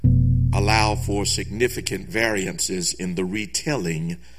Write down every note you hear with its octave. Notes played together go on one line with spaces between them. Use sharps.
F1 B2